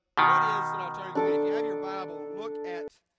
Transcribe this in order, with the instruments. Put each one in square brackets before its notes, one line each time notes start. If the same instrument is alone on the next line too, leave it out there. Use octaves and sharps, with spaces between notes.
[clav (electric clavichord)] B2 D#3
[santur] D4 A4 D6